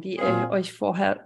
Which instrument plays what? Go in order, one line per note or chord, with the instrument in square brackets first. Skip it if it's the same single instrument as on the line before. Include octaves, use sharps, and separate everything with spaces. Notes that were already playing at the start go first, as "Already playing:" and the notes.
[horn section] C4 F4 G#4
[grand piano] A#2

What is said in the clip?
die ihr euch vorher